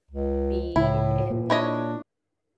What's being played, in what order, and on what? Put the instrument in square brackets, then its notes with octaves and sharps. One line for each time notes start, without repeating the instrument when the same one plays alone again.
[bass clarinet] C#2
[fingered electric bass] C#2 [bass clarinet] A2 [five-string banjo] E4
[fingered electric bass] A#2
[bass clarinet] D4 [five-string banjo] E4 C#5 D#5